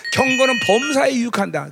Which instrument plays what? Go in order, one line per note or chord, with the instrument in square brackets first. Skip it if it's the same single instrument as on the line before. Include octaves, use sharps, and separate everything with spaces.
[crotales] A#6
D#7
F#7
A#6
F7
F6